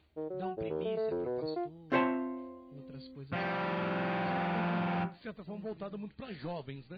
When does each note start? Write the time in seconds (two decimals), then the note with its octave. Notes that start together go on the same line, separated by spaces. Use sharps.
0.17 D#3
0.30 F#3
0.42 F#4
0.57 A2
0.70 D#2
0.85 A3
0.97 A3
1.11 F2
1.26 B2
1.42 D#3
1.56 F4
1.92 C4 F4 C5 C#5 E5 A5
3.33 F3 G3